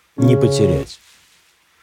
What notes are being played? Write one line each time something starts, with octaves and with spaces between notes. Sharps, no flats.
C#3 C#4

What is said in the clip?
не потерять?